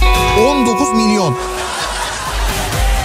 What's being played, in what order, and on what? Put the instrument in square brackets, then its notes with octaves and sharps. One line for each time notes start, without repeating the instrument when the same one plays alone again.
[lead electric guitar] F#4 B4